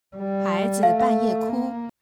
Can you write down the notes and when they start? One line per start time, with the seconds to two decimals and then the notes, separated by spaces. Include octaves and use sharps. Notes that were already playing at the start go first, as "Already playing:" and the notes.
0.17 G3
0.82 A3 F5
1.00 F5
1.49 A#3